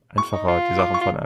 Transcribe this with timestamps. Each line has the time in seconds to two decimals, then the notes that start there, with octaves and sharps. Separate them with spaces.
0.18 C#6
0.33 D#4
0.48 F4
0.79 D6
0.94 C#6
1.01 F4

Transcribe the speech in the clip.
einfacher die Sachen von A